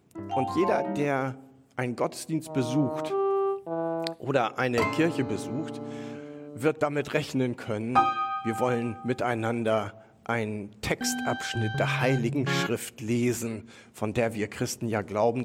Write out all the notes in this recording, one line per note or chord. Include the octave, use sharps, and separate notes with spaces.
G2 E4
F5 G5 A5
F#2 C6
G4 C#5 F5 A5
G3 A#3 D#4
D#3
G4
E3
A#2 D3 C#4 G#4 E5 B5 C6
G5 D#6
B3 G5
A2
C#3
F3 C#4 G#4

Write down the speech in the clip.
und jeder, der einen Gottesdienst besucht, oder eine Kirche besucht, wird damit rechnen können, wir wollen miteinander einen Textabschnitt der Heiligen Schrift lesen, von der wir Christen ja glauben,